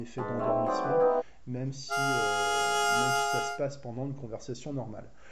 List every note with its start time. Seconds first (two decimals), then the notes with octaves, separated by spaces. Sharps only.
0.18 G#2 A5
0.39 A3 C4 E4
0.66 F#3 G#4 C5 D5
0.83 G4 B4
1.00 B3 D#4 E4
1.91 G#4 F5